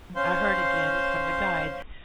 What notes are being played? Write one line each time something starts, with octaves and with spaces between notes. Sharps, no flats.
C#4 C5 F5 C6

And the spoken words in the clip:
I heard again from the guides